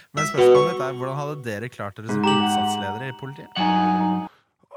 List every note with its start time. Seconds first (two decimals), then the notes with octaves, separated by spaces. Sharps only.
0.17 E5
0.38 B2
0.55 C#6
2.09 G#2
2.24 G4 A#5 F#7
2.41 F#5
3.56 G2 F#3 D#4 F#5 G#5